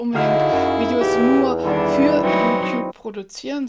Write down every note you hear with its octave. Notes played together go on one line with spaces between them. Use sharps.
D3 D#4 E4 F#4 G#4 F5
F#2
E2 G4
D3 D#3 G3 D4 E4
E3 F#3 C4 D#4 B4